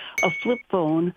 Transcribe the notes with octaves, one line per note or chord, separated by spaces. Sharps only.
C#7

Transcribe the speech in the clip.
a flip phone.